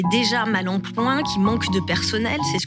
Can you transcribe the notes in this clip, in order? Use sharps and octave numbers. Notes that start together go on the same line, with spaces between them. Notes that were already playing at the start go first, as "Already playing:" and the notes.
A#2 F#3 G#5 B5
A#2 F#3
A#2 F#3 A#5 C#6
G#5 B5
F#2 D#3 F#3 C#6
A#5 C#6
F#2 E3
C#3 E3 G#5 B5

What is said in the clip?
est déjà mal en point, qui manque de personnel. C'est ce